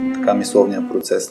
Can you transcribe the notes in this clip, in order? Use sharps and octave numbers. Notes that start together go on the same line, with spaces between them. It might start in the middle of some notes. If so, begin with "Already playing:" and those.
Already playing: C4
B3